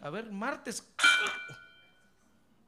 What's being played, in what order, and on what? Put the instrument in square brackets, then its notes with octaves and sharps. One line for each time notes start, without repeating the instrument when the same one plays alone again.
[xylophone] F6 F#6 D7 G7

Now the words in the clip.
A ver, martes.